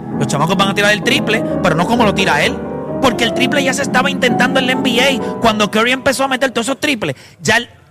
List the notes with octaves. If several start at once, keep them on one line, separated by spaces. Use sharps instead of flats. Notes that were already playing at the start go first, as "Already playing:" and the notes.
Already playing: D2 C3 E3 G#3 B3
D2 C3 E3 G#3 B3
D2 C3 E3 G#3 B3
D2 C3 E3 G#3 B3 C4 C5
D4 D5
D#4 D#5
D#2 D3 G3 C#4 C#5
B4
D#2 D3 G3 B4
A#4
D#2 D3 G3 B4
C4 C5
D#2 D3 G3 D#4 D#5
F4 F5
E4 E5
F#2 C#3 F3 G#3 C4 F4 F5
F#2 C#3 F3 G#3 C4
F#2 C#3 F3 G#3 C4 F#4 F#5
G4 G5
F#2 C#3 F3 G#3 C4 A4 A5
A4 A5
B2 G3 B3 B4 B5